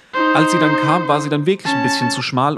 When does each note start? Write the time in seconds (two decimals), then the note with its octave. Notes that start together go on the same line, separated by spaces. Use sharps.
0.14 D#4 C5
1.66 C#4 A5